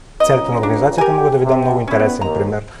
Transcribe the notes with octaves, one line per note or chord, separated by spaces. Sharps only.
C#2 G2 D#5 A#5
D4
G4 A#4 G#5
C3
G3 B3 C#4 E4
D#2 A#5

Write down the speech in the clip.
целите на организацията мога да ви дам много интересен пример.